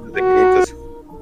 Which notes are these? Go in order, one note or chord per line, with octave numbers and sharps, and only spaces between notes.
F#4